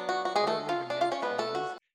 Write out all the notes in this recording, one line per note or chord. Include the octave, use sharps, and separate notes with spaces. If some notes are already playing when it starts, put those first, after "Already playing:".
Already playing: F#3 B3 D4
F#4
F#4
G#3 G#4
A3 A4
F4 F5
D4 D5
F4 F5
C#4 C#5
G#3 B3 D4 B4
A3 A4
F#4